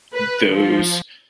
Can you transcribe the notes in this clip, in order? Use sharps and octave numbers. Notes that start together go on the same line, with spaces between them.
B4
F3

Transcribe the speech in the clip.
Those